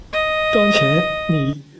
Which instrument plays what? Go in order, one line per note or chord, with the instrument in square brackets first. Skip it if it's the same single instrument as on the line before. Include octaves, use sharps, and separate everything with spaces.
[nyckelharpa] D#5